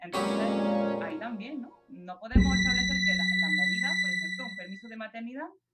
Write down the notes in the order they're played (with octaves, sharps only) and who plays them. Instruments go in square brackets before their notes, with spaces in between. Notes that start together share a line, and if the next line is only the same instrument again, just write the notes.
[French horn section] F2 A#2 [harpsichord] F#3 G4 B5 [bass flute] G#3 [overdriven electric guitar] C#4 C#5
[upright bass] F#3 [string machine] B6